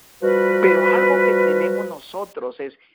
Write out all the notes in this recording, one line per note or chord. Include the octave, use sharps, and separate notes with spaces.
F3 G3 F#4 B4